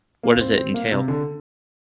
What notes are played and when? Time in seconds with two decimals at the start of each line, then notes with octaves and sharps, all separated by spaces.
0.23 A#3
0.41 C4
0.57 C4
0.74 A#3
0.92 C3
1.08 D3